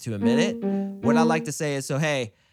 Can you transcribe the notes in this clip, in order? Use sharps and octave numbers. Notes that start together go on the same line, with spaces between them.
A#3
G3
A#3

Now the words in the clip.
to a minute. What I like to say is, so hey,